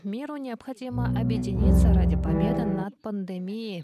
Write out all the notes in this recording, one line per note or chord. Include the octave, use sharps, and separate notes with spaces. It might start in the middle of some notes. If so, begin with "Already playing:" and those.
B1
C2 F2 C3 F3 G3
E3 G3 G#3